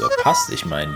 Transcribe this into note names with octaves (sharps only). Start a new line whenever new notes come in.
D6
C#5
B4
B5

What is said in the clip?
äh, passt. Ich meine,